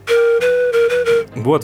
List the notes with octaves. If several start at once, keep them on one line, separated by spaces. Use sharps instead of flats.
A#4
B4
A#4
B4
A#4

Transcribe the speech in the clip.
Вот